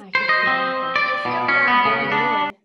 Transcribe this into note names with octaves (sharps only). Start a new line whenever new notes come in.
C5
D#5
C4
D5
B2
C#4
B3
C#3
D4